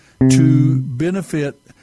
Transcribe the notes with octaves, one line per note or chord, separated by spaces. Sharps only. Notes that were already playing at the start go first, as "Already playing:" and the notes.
C3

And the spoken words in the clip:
to benefit